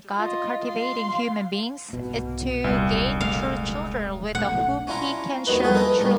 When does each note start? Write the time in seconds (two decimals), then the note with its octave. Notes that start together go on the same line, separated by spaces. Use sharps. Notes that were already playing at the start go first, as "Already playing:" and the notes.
0.19 F4 D#5
0.66 F5 C6
1.93 C2 G#2 B2
2.64 D#1 C2 F#3
3.21 G#3 A3 F5
4.35 B1 A3 F#5
4.87 C#4 D4 E4 F4 A#5
5.47 D#2 D#3 F#3 D#4 B4
5.63 E3 F3 G3 G#4 A4
5.74 A#4 B4 D#5 A5 B5
5.99 A2 D#3 G3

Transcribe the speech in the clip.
God cultivating human beings? It's to gain true children with whom He can share true